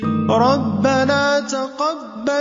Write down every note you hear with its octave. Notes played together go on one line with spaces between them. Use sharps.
G2 D#3 E3 A3 D#6